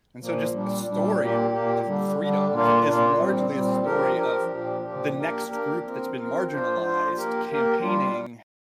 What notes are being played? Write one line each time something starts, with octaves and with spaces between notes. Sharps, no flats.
A#2 F3 A#3
A#2 G3 D4
A#2 G3 D4
A#2 A#3 G4
A#2 A#3 G4
D3 G3 D4
D3 G3 D4
A#2 A#3 D4 F4
A#2 A#3 D4 F4
A#2 G3 C4
A#2 G3 C4
F3 D4 G4 A#4
F3 D4 G4 A#4
A#2 F3 D4 G4
A#2 F3 D4 G4
A#3 D4 G4 A#4
A#3 D4 G4 A#4
F3 C4 A#4
F3 C4 A#4
F3 D4 F4 C5
F3 D4 F4 C5
A#3 G4 A#4
A#3 G4 A#4
G3 D4 F4